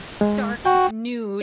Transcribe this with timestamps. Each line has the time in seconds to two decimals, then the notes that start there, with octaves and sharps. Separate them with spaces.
0.21 G#3
0.65 F#4 G5